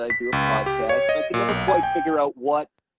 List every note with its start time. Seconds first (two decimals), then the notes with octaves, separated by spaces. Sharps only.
0.10 B6
0.33 C#2
0.66 G4
0.89 C#5
1.09 D#5
1.34 A#2
1.48 B1
1.68 G#5
1.83 G5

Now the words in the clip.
I do a podcast. I could never quite figure out what